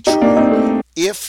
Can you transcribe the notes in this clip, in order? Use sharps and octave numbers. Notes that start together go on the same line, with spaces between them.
D#4 G4
A#3 D4
C4 D#4
A3 C4